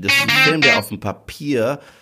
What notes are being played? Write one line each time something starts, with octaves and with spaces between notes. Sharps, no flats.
C#4
A#3
C4
A#3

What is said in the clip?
Das ist ein mhm. Film, der auf dem Papier